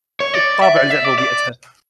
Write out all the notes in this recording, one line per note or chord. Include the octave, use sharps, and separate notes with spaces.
C#5
D5
E5
D5
E5
D5
D5